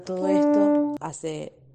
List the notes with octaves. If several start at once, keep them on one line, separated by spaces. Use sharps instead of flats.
D4